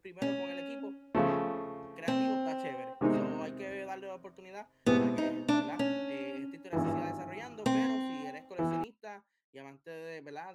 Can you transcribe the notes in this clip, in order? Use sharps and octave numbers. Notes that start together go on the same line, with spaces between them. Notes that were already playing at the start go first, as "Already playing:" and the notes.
C#4
C#3 F3 A3
C4
C3 D#3 G#3 C4 D#4
B2 G#3 B3 C4 E4 G4
D#4
D4
C#4
G#1 G2 E3
C4
E3